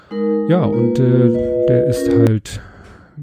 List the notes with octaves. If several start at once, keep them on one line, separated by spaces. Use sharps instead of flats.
G#3 D#4 A#4
A#3 F4 B4
F4 B4 D#5
C#4 F4 A#4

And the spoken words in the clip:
Ja, und äh, der ist halt